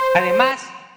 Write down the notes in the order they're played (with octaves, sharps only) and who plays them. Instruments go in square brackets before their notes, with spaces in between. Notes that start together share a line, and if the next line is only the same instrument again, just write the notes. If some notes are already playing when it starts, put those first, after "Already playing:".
Already playing: [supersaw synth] C5